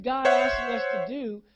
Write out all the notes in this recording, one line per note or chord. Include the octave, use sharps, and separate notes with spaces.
C5 C#5 E5 F#5